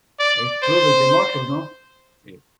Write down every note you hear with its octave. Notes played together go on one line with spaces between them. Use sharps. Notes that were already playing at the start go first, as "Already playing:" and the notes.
D5
C5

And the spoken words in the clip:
é, clubes de motos, não? Sim.